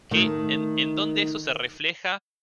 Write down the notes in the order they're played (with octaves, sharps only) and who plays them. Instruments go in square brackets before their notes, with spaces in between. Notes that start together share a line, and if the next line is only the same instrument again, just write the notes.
[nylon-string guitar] D#3 A3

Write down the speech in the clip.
Que en, en dónde eso se refleja,